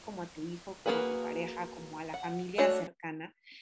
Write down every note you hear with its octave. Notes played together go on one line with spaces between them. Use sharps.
A#3 E4 F#4 G#4 B4
F#5
A3 D4 F#4 C#5